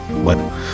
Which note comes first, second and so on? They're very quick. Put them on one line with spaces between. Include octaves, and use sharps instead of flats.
A#3 F3 D#4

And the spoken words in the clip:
Bueno,